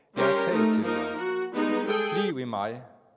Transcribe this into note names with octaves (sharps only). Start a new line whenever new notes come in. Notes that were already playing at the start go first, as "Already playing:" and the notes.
G3 C#4 G4 A#4 C6
A3 D#4 A#4
F3 A#3 D#4 A#4
F#4
G3 G#3 B3 D#4
G#4 A4 G5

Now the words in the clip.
jeg har talt til jer. Bliv i mig,